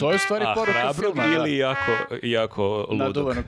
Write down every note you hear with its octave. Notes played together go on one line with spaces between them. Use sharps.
G4
E4
D4
C#4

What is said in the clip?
To je u stvari A poruka hrabrog filma. ili da. jako, jako ludog.